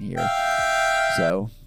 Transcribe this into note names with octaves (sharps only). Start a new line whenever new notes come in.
E5 F5 G5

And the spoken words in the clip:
here. So